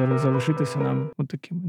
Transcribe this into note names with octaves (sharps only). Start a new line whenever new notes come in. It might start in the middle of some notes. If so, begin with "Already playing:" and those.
Already playing: C3
A#4
B4
B4
A#4